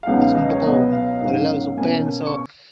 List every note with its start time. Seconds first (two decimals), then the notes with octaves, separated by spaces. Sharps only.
0.03 F5
0.07 C#2 B2 F#3 B3 D#4 F#5
0.21 F5
0.35 D#5
0.49 C#5
0.63 B2 F#3 B3 D#5
0.92 F5
1.20 G#2 D#3 F#3 C#4 F5
1.77 B2 A#3 C#4 G#5
2.27 C#6